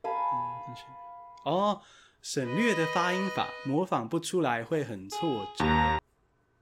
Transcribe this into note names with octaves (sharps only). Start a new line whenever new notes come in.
F5 G#5 A5 B5
B4 D#5
G#4
D#2 A#5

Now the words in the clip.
嗯，哦，省略的发音法模仿不出来会很挫折，